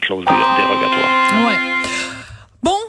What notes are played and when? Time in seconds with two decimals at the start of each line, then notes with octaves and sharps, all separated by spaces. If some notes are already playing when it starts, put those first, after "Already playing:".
0.27 C4 G4 G5 A#5 D#6
0.92 F4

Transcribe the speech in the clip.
clause dé- dérogatoire. Ouais. Bon,